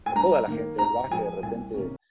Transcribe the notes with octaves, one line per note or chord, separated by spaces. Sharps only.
G#5
G2 A#5
D#3 A#3
G#2 A#5
F3 G#3 G#5
C2 G#5
C3 D#3 A#3 C#4